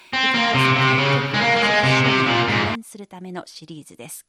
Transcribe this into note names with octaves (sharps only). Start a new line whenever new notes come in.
C4
A#3
C3
C3
C#3
G#3
A#3
A#3
G#3
C3
C3
A#2
G#2